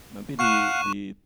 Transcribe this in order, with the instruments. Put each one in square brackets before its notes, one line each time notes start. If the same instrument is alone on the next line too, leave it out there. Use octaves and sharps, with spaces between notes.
[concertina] F5 F#5 [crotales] C#6 F#6 E7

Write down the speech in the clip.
Nanti di di